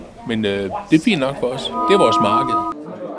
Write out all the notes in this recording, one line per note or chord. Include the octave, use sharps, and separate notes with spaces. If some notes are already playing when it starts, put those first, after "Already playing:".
E4 F5 B5 D#6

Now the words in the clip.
Men øh, det er fint nok for os. Det er vores marked.